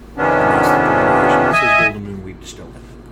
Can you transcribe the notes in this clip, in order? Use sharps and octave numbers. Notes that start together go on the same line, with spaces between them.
F2 C3 D#3 B3 C#4 D4
D#5 E5 G#5 D#6